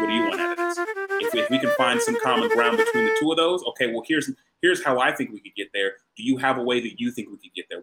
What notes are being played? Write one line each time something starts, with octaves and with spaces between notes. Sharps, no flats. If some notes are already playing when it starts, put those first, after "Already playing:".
Already playing: E4
G4
F4
F4
F4
A4
G4
G4
A#4
E5
D5
E5
D5
C5
A#4
A4
A#4
A4
A#4
A4
A#4
A4
A#4
A4
A#4
A4
A#4
A4